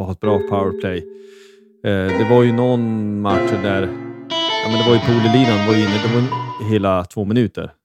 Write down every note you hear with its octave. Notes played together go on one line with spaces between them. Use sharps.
A3 G4 G#4
C4 A#4 B4 B6
A#2 C#3 C4 F4 E5
E4
A4
E4
G2
C#3
F5
D#4
A#4
D4
B2
B5